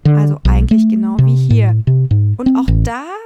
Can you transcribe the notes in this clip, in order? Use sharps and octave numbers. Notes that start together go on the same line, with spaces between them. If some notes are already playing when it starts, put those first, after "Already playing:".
D3
B1
A3
C3
A2
C3
G#2
C4
A1